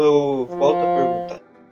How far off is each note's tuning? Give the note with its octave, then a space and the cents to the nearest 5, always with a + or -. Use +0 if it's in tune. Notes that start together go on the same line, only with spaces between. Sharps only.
F3 +5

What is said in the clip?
eu volto a perguntar: